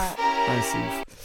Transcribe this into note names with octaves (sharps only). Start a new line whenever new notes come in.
C#4 E4 G4 A#4 A#5